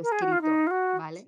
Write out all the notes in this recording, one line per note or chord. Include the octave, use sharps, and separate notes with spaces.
A#4
G#4
F#4
F4
D#4
F4
F#4